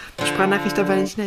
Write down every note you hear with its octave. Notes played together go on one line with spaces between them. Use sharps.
D3 F3